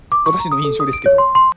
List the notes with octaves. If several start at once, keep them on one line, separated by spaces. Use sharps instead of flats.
D6
C#6
A#5
D#6
A4
D#6
D7
C#5
C6
C6